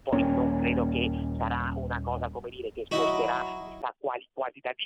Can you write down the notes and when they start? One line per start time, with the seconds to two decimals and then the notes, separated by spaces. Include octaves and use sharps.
0.12 D#1 A#3 C#4
2.91 F#3 E4 F#4 D#5 B5